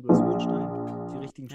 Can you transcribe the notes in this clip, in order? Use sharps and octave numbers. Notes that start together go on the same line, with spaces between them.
A#1